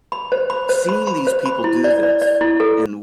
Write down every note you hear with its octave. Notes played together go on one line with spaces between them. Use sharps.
B5
C5
B5
C5
B5
B5
C5
B5
E4
D5
D5
D5
E4
A4